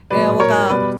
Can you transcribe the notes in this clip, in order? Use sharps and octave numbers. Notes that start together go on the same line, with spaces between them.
A#2 F#3 B4 D5
A#4 C#5
B2 G3 B4 D5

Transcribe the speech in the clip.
ఒక